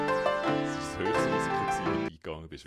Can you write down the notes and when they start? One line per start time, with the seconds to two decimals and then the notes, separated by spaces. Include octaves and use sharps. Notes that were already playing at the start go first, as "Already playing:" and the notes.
Already playing: D3 G3 D4 G4 A4
0.08 C5
0.26 D5
0.43 D3 C4 E4
1.05 A4
1.14 C3 E3 A3 C4 E4 C5
1.32 A4
1.50 G4
1.68 G5
1.85 A2 E3 G3 E4